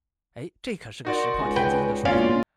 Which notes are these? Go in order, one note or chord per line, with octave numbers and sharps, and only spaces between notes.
D#4 F#4 A#4 D5 C6
C#2 G#5
B4 G5
E1 A#3 C#4 F4 D5 F5